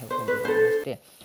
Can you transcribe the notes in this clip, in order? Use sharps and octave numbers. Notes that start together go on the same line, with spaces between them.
C5
B4
D4 A4 C5